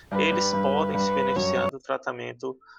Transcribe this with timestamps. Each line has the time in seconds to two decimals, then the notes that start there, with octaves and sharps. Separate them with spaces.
0.12 G2 G3 B4
0.32 G2 G3
0.53 G2 G3
0.94 G2 G3 B4
1.36 F#2 F#3 C#5